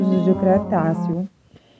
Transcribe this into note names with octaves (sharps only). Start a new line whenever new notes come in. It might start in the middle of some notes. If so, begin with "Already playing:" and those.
Already playing: F#3 G#3 C4
C4
G2 G3
G#3
G2
F#3
F#3 G#3
F3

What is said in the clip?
e do Cretáceo,